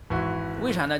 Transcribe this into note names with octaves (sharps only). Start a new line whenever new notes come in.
G#1 E3 E4 F#4